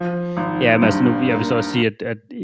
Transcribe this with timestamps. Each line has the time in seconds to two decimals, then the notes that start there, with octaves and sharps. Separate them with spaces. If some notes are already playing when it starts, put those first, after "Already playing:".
Already playing: F3
0.37 G#1
0.82 G2
1.28 A#3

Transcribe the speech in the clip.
Ja, men altså nu, jeg vil så også sige, at, at